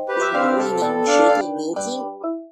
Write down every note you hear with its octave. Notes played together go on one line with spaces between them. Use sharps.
G4 B4
E5
C4 F5
A4
A4
D4 F5